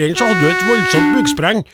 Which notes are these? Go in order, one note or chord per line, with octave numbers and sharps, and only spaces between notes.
F#4
D4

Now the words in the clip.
den så hadde du et voldsomt bukspreng.